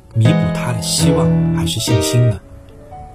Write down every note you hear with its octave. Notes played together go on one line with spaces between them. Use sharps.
E3 G#3 C5 D#5 F#5
E2 B2 D3 E3 D4
D#4 G4 A#4 D#5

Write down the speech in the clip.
弥补他的希望还是信心呢？